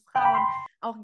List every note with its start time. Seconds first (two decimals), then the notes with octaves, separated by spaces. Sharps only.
0.16 G5
0.25 B5
0.35 C6